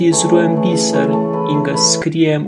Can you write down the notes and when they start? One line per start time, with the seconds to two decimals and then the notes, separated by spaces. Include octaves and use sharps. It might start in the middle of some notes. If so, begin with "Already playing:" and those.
Already playing: C#3
0.12 E3 A3
0.31 C#3
0.52 E3 A3
0.72 C#3
0.92 E3 A3
1.13 A3
1.33 E4 B4
1.54 A3
1.74 E4 B4